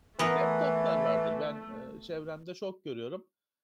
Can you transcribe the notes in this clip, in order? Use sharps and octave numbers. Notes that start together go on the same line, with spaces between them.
E3 A3 B3 A#4